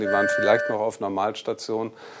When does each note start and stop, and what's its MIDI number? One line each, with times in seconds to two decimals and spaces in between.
0.03 0.69 74
0.03 0.69 90
0.03 0.69 91